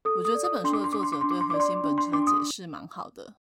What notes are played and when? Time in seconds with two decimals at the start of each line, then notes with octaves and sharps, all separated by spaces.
0.05 A4 D#6
0.25 D#6
0.35 D5
0.44 D#6
0.64 D4 C6
0.73 D6
0.84 C6
0.93 D4 D6
1.03 C6
1.12 D6
1.21 D4 C6
1.31 D6
1.41 C6
1.50 D5 D6
1.60 C6
1.84 D4
1.98 C6
2.12 D4 D6
2.27 D#6